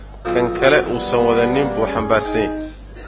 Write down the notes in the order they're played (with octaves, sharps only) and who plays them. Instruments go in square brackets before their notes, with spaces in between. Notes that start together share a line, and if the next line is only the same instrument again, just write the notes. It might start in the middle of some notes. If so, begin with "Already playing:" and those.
[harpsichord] B1 D#3 F3
[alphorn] F#4
[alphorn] G3 [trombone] B3
[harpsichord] A#3 D4
[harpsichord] C#4 [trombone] G#4
[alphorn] D#4 [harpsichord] G5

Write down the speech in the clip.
kan kale uusan wadanin buu xambaarsan yahay.